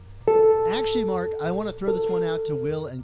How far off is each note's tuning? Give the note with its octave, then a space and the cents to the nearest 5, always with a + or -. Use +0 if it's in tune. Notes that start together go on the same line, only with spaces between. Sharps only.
A4 +0
A4 +20